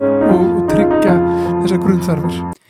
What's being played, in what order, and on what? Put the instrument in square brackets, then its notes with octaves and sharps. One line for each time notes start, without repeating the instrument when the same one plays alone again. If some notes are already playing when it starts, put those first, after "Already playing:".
Already playing: [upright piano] G#2 G#3 [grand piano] C#4
[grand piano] D#4
[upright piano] F2 [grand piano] F4
[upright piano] C#3 [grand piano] D#4
[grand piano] F4
D#4
[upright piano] F2 [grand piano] F4
[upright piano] F3
F2
F2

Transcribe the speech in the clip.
og tryggja þessa grunnþarfir.